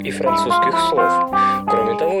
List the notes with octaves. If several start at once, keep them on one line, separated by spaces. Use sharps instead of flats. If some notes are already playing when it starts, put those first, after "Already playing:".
Already playing: G2
G#3 E4
F4
F3
E4
C4 F4
G2 G4
G#3 G#4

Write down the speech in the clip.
и французских слов. Кроме того,